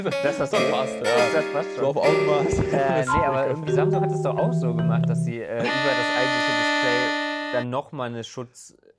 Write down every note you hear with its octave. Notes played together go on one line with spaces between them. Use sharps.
C#4
A2 C#3 C5 D#5 E5 D6
A4 A#4 F#5 A5 A#5
G3 C#4 D#4 F4 G#4 F5
F#2 D#3 G3 D4 G4
A5 B5 C6 F6
D#3 F#4 G4
G5
E3
C3 E3
D4 D#5